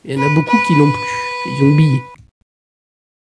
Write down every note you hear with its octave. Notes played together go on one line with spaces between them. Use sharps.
B4
B4